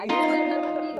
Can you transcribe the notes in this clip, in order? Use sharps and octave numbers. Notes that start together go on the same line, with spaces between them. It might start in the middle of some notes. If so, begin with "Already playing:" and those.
D#4 F4